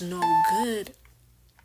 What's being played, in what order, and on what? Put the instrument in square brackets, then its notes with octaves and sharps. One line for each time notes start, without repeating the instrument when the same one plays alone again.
[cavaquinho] A5